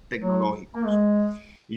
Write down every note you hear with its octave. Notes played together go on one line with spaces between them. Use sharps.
F#3
A#3
G#3